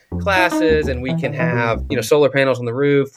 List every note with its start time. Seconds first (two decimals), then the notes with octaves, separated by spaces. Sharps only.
0.12 F2
0.36 E4
0.51 D#4
0.69 D2
0.83 D#2
1.09 E3
1.24 D3
1.40 E3
1.52 B2
1.73 C2
1.90 A2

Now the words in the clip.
classes and we can have, you know, solar panels on the roof.